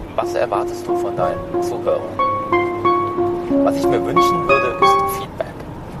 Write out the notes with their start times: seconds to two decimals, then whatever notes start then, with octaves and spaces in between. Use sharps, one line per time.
0.22 F4
0.55 F4
0.89 F4
1.21 C#5
1.54 F4
1.87 C#5
2.19 C5 C#6
2.52 F4 C6
2.85 F4 C#6
3.18 F4
3.50 C#4
3.84 F4
4.16 F4 C#6
4.49 C#5 D#6
4.82 G4 C#6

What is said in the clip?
Was erwartest du von deinen Zuhörern? Was ich mir wünschen würde, ist Feedback.